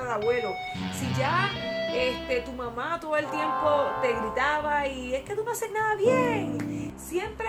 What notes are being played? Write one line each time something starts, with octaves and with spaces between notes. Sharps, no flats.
F#5
F#2
C3
A#3
A#4
E5
E4
A3 C#4 G4 A4 C5 F#5
A2 E3 A#3 B3 D4 E4